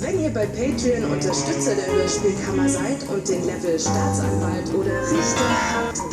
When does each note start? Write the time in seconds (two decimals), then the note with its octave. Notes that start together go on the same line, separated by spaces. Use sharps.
0.58 D#2
0.98 D3
1.33 C#3
1.88 G#4
2.19 G3
2.53 C#4
3.86 G2
4.89 C5
5.15 A2 G#3 A#3 D#4 A5
5.36 G2 A#3 B3 E5 F5
5.50 G#3 D#4 A5 B5
5.75 A#4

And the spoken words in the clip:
Wenn ihr bei Patreon Unterstützer der Hörspielkammer seid und den Level Staatsanwalt oder Richter habt,